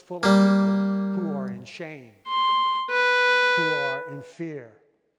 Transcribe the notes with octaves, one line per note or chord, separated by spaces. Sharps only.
G3 A#3
C6
B4